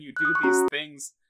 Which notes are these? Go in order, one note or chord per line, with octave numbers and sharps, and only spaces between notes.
F#6
D#6
C#6
C#4 F#4 A#5